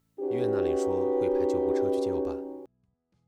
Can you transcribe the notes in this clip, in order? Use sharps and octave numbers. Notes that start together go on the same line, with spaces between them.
C#4 D#4 F#4 G4 B4